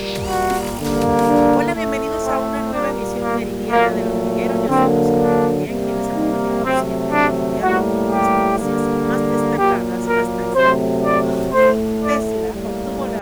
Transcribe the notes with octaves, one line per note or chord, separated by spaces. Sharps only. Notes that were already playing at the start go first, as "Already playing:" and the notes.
Already playing: A#2 G3 A#3
F#4
D3 G3 A#3
D4
A2 A3
C4
A#2 G3 A#3 D4
A#3
A#2 F#3 A3 A#3
D3 F#3 A#3 C4
D4
C3 G3 A#3
D#4
C3 F#3 A3 C4
D4
A2 G3 A#3 F#4
G4
D3 G3 A#3
A#2 F#3 A#3 G4
A#4
C3 F#3 A3 C5
D5
A2 A3 C5
D5
A2 G3 A#3